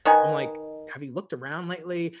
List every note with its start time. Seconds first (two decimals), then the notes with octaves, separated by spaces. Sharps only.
0.05 D#3 D#4 B4 G#5